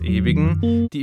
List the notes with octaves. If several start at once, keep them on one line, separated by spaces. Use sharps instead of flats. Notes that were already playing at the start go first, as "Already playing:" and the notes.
Already playing: E2
F#3
D#3
F#2
A#3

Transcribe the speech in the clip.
Ewigen, die